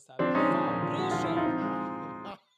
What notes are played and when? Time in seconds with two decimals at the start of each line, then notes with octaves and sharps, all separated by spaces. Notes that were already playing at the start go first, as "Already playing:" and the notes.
0.19 F3 C4 D4
0.35 G#3 C#4 D#4
0.51 F3
0.67 A#2
0.82 F3
0.98 G#3 F#4
1.11 F3 F4
1.24 E4
1.30 F3
1.37 D#4 F4
1.46 C4
1.62 G#3